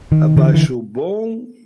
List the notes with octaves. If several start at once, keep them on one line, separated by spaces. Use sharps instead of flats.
D#3
D3 E3
E3